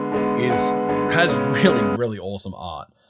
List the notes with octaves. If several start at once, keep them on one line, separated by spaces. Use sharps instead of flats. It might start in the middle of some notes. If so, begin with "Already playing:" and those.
Already playing: D3 G#3 B3
D3 G#3 B3
D3 G#3 B3 F#5
D3 G#3 B3
C#3 G#3 B3
C#3 G#3 B3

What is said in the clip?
is has really really awesome art